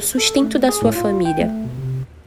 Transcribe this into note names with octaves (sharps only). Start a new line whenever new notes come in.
A4
A3
G#4
A2
F4
G5
A3
B2
C3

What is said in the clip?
sustento da sua família,